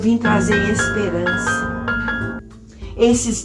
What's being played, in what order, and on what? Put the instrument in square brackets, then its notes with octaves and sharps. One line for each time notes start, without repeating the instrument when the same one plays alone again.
[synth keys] G#2 F3 A#3 [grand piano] F6 G#6
[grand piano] G6 A#6
F6 G#6
F6 G#6
D#6 G6
F6 G#6
F6 G#6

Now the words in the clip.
vim trazer esperança. Esses